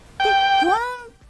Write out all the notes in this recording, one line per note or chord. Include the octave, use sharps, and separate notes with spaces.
G5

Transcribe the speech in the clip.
で不安